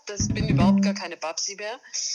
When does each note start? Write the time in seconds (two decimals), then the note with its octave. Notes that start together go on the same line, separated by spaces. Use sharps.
0.20 G#2
0.30 A2
0.40 D3
0.50 C#3
0.60 G3